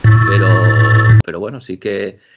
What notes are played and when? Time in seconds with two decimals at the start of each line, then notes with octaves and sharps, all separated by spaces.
0.04 A2